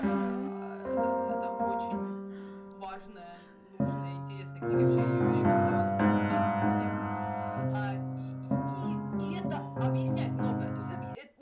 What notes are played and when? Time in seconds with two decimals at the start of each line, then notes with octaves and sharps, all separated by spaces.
0.03 G3
0.85 C4
0.97 A#3
1.29 A#3
1.59 A#3
1.91 G3
3.80 C#3
4.62 A#2
4.74 C3
4.98 A#2
5.21 G#2
5.45 G2
5.68 G2
5.99 G#2
6.30 G2
6.62 G#2
7.56 C3
8.51 C#3
8.82 G#3
9.13 G3
9.44 C#3
9.76 C3
10.08 G#2
10.39 G#2